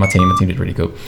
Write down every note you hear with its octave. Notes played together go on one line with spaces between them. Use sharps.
C#7
C7
D6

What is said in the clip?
my team. My team did really good.